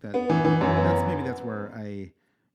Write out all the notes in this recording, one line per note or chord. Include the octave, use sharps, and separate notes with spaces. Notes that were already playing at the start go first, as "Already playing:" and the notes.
B3
E3
E3
F#2
B3